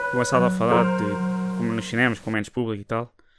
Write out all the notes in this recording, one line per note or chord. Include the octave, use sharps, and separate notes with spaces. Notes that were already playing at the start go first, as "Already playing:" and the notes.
Already playing: B4 C#5
F#3
F#3 A#4 C5
F#3